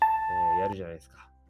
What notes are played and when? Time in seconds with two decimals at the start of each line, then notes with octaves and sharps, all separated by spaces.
0.02 A5